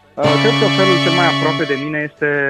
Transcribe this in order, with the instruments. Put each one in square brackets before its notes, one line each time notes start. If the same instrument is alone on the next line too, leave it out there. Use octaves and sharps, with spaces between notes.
[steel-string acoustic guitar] C#3 [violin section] D5 E5 C#6